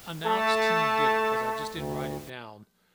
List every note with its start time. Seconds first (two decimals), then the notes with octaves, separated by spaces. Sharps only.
0.25 A3 A4 A5
1.73 D2